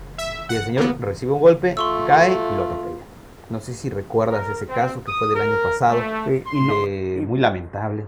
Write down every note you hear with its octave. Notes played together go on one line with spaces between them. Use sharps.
E5
F#5
A#3 B3
A3 F4 C6 C#6 E6
A#4
C4
D#6
A#4
A3
C6